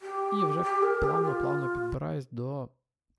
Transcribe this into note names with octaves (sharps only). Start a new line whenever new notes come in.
G4
G4
A#4
G4
F4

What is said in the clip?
І вже плавно-плавно підбираюсь до